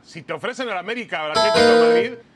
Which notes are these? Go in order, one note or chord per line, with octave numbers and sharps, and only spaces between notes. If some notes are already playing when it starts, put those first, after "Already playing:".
E4 A4
A#3 D#4 F4 B4